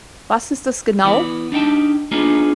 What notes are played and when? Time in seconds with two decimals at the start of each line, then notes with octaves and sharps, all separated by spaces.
1.04 E3 B3 D5
1.52 D4 D#4 F#5 G5 A5
2.12 A#3 B3 D4 D#4 F4 G#4